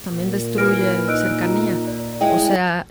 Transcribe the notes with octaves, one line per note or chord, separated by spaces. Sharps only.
A#2
E3 F6 A#6 D7
D#4 E6 F#6 D7
F4 A#5
D5
G#3 E4 D#5 G5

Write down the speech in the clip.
también destruye cercanía. O sea,